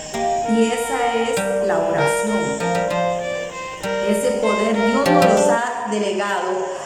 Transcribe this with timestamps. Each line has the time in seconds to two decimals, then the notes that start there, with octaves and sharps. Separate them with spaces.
0.14 A#3 G4
0.44 A#4
1.37 G3
1.98 A#4
2.29 A#4
2.60 F3 A#4
2.75 G3
2.90 F3 C5
3.21 D5
3.52 C5
3.83 G3 A#4
4.44 C5
4.75 A#4
5.06 F3 G4
5.22 G3
5.37 D4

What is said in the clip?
y esa es la oración. Ese poder Dios nos los ha delegado